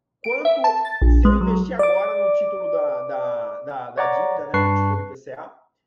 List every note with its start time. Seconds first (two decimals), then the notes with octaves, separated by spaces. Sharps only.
0.24 D7
0.45 E5
0.64 A5
0.85 A6
1.02 A#1
1.25 G#3
1.41 F#3
1.79 D5 D6
3.97 C#5 D5 F#5 A#5 D6
4.54 G2 B4 A5 C#6 F#6 C7